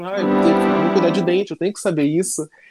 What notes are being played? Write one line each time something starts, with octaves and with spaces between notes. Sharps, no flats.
G3 B3 C4 D4 E4 G4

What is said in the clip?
ah, eu vou ter que, vou cuidar de dente, eu tenho que saber isso.